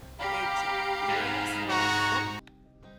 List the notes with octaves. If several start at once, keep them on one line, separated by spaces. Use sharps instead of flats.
G4 F5 A#5 B5
G#2
F#4 A#5 C#6